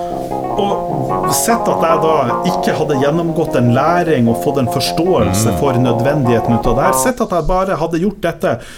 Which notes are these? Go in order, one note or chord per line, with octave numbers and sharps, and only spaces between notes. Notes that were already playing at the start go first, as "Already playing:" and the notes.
Already playing: F3
C2
C2 G#4
F#4
A#2
G#4
F3
C2
F#2 F#4
F#4
C#3
F3 A#3
G#3
F#2
G#3
F#2 G#3
C#3
F3 A#3
F#2
F2
D#3
G#3
A#3
F2 C4
D#3
F2 D#4
D#3
F2
D#3
F2 F4
C#3
F3
F2
F2 F#4
C#3
F3 D#4
F2
C#2
C3
F3 F#4
F#4
C#2
G#4
C#2 F#4
C3